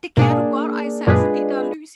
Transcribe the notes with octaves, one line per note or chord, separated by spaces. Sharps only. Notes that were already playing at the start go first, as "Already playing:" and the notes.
G#2 B2 A#3 D4 G#4
F#2 A#2 G#3 D4 F4 G#4 B4